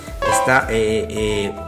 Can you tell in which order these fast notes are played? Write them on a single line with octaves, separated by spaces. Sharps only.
C#5 C5 B5 G5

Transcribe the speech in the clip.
Está, eh, eh,